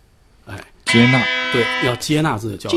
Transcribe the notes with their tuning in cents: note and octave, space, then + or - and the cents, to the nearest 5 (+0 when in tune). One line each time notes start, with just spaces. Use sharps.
B3 +45 E4 +0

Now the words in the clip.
哎，接纳，对，要接纳自己的焦虑。